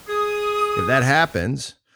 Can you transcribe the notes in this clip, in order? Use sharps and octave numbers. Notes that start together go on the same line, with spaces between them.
G#4 D#6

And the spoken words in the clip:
If that happens,